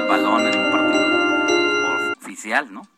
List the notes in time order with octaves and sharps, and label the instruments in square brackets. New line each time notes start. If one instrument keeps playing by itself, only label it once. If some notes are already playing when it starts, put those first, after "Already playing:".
Already playing: [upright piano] C4 D#4 [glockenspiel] F6 C7 F7
[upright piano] D#4 G4
[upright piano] D#4 G4 [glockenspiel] F6 C7 F7
[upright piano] D4
D#4
F4
[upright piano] D#4 G4 [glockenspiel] F6 C7 F7
[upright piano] D4 F4
D4 F4
[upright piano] F4 G#4 [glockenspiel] F6 C7 F7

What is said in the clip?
el balón en un partido oficial, ¿no?